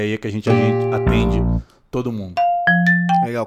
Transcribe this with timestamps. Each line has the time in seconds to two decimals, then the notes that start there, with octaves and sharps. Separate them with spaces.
0.47 A#2 G4
1.06 A#1
2.37 F5
2.67 F3
2.87 A6
3.09 G5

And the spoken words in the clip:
aí que a gente, a gente atende todo mundo. Legal.